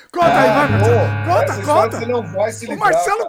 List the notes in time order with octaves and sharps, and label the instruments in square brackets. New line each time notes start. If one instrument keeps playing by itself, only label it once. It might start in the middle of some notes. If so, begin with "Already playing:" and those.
[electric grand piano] D2 C#3
[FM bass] G#2